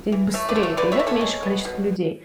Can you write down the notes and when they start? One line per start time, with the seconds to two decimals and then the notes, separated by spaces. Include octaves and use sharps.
0.12 E3
0.34 A3 C#5 E5
0.49 B4 D5
0.56 D3
0.63 C#5 E5
0.77 D3 B4 D5
0.92 C#5 E5
0.99 A3
1.07 A4 C#5
1.21 G#3
1.43 B3
1.65 B2